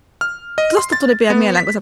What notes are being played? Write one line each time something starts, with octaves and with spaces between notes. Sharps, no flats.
F6
D#5
C6
A6
B3
B6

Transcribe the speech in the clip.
Tuosta tuli vielä mieleen, kun sä